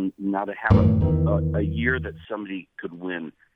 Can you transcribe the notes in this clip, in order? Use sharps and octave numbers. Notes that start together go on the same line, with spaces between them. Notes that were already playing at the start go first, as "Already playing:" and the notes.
F#2 A2 D#3 E3
E2 D#3 E3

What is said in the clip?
now to have a, a a year that somebody could win